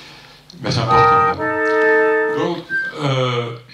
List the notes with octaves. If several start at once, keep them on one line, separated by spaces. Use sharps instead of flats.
A#4 G5 A5 D#6
D#4 A4
G6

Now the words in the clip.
Mais c'est important évidemment. Donc, euh,